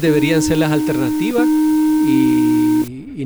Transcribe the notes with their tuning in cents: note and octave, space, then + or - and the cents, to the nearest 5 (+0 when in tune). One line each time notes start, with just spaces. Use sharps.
D#4 -20
D#4 -10